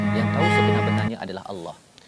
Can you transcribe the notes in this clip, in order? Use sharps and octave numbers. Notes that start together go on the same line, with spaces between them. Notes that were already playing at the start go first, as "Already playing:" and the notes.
Already playing: G#2 E3 G#3
G#4